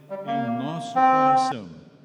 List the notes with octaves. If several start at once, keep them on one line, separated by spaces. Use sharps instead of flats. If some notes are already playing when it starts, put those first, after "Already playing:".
G3
A#3
C4